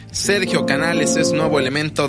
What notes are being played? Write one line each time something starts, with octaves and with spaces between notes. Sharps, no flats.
A#2
F3 A3 C#4 F4
A#2
F3 A3 C#4 F4
F3
A3 D4 F4